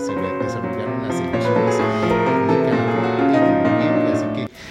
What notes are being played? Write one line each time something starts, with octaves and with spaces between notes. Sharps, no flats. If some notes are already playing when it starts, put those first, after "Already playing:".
Already playing: C#3 B4
C5
F#3
C5
A#2 C5
F#3
C3
F3
A#2 C#5
B4
F#3 A4
G#4
A2 G#4
G#4
F3
A#4
C3 A#4
E3 A4
A#2 A4
G#4
F#3
F#4
C#3 F4
D#4
F3
D#4
A#2 D#4
D4
F#3
D4
A2